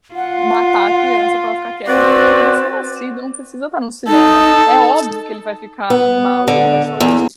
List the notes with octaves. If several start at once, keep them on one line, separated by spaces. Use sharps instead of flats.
F4 F#5
C4 F#4 B4 D5
D#4 A4
B3
D3
E2